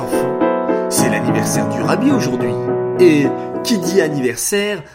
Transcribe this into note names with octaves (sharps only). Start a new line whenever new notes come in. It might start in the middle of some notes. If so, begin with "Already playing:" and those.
Already playing: F#3 B3 E4 A4 C5
F#3 B3 E4 A4 C5
F#3 B3 E4 A4 C5
F#3 B3 E4 A4 C5
A2 E3 G#3 C#4
A2 E3 G#3 C#4
A2 E3 G#3 C#4
A2 E3 G#3 C#4
B2 F#3 B3
B2 F#3 B3
B2 F#3 B3
B2 F#3 B3
F#3 B3 E4
F#3 B3 E4
F#3 B3 E4
F#3 B3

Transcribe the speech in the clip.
enfants, c'est l'anniversaire du rabbi aujourd'hui. Et qui dit anniversaire